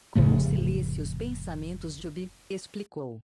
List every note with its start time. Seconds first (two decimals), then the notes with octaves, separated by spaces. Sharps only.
0.15 F1 A2 C#3 A3